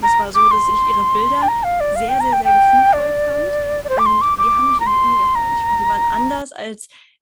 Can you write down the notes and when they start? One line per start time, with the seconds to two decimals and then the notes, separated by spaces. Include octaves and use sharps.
0.03 A#5
0.35 D6
0.51 C6
1.42 G5
1.48 A#5
1.64 F5
1.80 D5
1.96 F5
2.09 G5
2.20 A#5
2.33 G5
2.44 G5
2.93 D5
3.84 D5
3.89 C5
3.98 D6
4.06 C6
4.21 D6
4.38 D6
4.80 A#5
4.86 C6
5.35 A#5